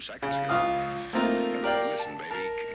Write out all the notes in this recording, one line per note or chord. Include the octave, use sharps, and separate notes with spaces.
C#3
C#2 F4 F5 D#6
A3 A#3 C4 D#4 F4 A#4
G4 A#4 D5 F5 G5
A5
A#4 A5